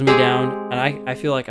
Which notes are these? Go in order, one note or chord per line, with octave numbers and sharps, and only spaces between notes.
G#3 C4 G4 G#4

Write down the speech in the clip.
me down. And I, I feel like